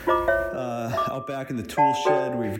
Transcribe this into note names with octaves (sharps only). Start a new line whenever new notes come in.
E4 F4 C5 D#5 A#5 D6
C#5 E5
E5 D6
D5 F#5 A5
F#4 A4 C5 D5 G5 D#6